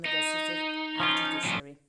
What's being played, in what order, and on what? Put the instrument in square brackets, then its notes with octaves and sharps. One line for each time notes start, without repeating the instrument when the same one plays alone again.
[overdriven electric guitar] D#4
[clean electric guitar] F3 C#4 F4
[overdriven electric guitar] A#2 F#3